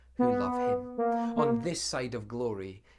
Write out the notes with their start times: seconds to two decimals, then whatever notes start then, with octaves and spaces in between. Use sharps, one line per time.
0.19 B3
0.97 A#3
1.37 A#3